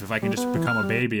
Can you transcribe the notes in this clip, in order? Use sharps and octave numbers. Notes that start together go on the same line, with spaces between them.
G3
B3
E3
F6
G3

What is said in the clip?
If I can just become a baby